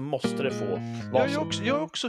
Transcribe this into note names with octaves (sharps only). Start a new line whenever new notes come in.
A#2 G3 A#3
A#2 G#3
A#2
G#2
E3
G#2
A#3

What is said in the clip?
måste det få vara Jag är så. också, jag är också